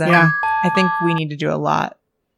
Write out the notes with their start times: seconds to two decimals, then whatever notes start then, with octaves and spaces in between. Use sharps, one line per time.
0.10 D6 G#6
0.43 A5
0.75 D6 G#6